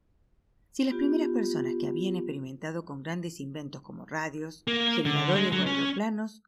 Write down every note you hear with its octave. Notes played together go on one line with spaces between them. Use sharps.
B3 F4 G4
A#3
D3
G#3
F#3
C#4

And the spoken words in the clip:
Si las primeras personas que habían experimentado con grandes inventos como radios, generadores o aeroplanos